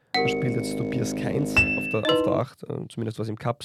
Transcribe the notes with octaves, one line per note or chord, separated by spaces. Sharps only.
G#1 G4 A#4 F#5 C#7
E7
D#4 E4 B4 D#5 C6